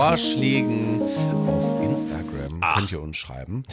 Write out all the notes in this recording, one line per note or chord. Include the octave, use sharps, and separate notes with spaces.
A#3
D#4
G#3
D#4
G#3
D#4
C#4
D#3
G#3
C#4
A#3
D#4
A#3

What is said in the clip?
Vorschlägen auf Instagram könnt ihr uns schreiben.